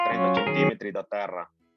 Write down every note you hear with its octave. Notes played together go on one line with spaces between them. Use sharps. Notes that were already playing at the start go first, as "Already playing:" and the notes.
Already playing: F4
F#3 C#4
A#4
D#3 F#3 C#4 G#4